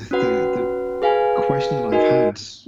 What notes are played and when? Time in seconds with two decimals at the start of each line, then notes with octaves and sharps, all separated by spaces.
0.11 C#4 F#4 B4 F#5
1.02 G#4 B4 F5 G#5
1.92 D#4 F#4 A#4 D#5 G#5